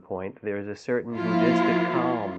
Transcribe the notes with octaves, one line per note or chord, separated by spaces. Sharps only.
F3 A#3 E4 F4